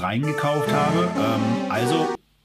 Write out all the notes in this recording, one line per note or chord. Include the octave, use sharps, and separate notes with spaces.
A4 D5
F2 B2 G#3 A4 E5 C7
G3 C4 C#4
B3 F#4 G4 A#4